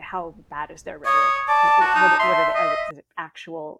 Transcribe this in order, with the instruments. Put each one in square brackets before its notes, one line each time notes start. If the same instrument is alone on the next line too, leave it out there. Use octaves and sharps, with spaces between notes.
[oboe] C#5 [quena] D#6
[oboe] D5 [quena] A5
[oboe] F#4
D#4
[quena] E5 [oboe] C6
[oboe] D#5